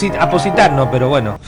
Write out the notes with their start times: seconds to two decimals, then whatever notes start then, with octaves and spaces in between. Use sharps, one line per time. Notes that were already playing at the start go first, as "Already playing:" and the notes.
Already playing: C#3
0.09 C#2 D#5
0.20 F5
0.32 C#2 G5
0.43 G5
0.54 D#3 G#5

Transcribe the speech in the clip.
a, Positano, pero bueno.